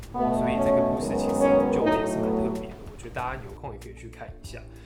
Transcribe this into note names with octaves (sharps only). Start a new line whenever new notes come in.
B2 A3 B3
C#4
F#2 D#3 G#3 B3
C#4
A2 F#3 A3 D#4
B3